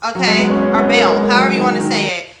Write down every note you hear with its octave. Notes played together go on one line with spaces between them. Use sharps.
F#3
G#3
B3
C#4
C#4
B3
A#3
G#3
F#3
D#3
D#3